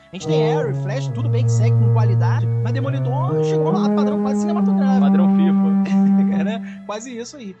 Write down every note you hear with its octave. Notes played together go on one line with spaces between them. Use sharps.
D#3
C#3
A#2
A#2
C3
D#3
G#3
G#3
G3
G3